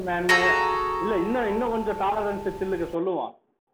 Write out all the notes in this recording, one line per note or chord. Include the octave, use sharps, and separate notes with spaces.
F#4 G#4 A4 A#5